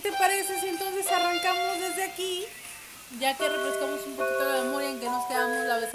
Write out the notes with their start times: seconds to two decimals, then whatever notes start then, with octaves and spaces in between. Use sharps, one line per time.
0.11 G5
1.07 F5
3.39 G4 D#5 E5 C#6 F#6 G7
4.18 G4 C5 E5 C#6 F#6 D#7
5.06 F#5 B5
5.34 A4 B4 F5 G#6